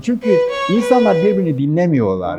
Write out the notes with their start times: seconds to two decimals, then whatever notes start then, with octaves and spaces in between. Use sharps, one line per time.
0.22 B4
0.50 C#5
0.78 B4